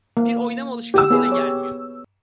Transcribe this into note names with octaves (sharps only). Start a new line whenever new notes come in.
A#3
G4 E6
B3 G#4 B4
C#5